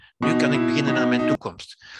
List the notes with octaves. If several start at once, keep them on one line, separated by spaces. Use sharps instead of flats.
B2 D#4
E4
B2 D#4
D#4